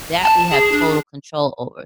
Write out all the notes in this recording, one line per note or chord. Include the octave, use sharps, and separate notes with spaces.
A5
G#4
D4